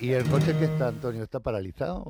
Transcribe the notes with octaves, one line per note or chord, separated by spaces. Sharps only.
A#2
D#3
G3
D3
D#3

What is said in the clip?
¿Y, y el coche que está, Antonio, está paralizado?